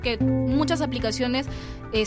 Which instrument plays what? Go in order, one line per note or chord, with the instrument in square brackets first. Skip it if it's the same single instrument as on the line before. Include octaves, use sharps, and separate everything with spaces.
[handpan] A#2 C4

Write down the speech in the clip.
que muchas aplicaciones eh,